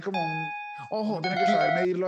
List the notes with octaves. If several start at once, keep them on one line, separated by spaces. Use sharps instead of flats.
G#5
F#5
F5
E5
F#5